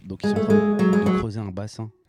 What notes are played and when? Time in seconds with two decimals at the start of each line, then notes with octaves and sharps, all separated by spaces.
0.24 G#3
0.36 A3
0.50 G#3
0.79 F#3
0.93 G#3
1.06 F#3